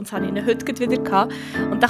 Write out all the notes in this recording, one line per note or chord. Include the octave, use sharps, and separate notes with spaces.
F2 D3 A3 G6
F2 D3 A3
F2 D3 A3 A6